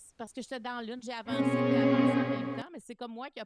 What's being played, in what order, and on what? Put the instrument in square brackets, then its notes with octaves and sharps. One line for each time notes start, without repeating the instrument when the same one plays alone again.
[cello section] B2 A#3 C4 C#4 G#4 C#5